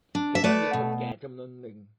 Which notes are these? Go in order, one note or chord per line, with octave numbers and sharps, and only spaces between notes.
D4
E5
A3 B4 D5
B2